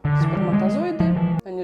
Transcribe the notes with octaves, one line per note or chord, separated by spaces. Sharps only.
D3
E3
G3
G#3
F3
E3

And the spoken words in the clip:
сперматозоиды, они